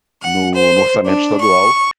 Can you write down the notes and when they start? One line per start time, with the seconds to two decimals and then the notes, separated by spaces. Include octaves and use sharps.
0.21 F#5
0.52 C5
1.05 D4
1.39 C#6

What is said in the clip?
no, no orçamento estadual